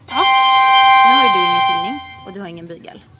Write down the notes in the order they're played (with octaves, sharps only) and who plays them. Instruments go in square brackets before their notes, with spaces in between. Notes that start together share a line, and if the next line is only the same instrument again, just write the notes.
[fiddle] G5 C6